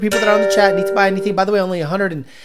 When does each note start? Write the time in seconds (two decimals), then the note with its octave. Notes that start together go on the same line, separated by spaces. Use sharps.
0.12 G3 A#4